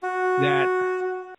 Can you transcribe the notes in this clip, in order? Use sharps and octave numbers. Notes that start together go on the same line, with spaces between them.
F#4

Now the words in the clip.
that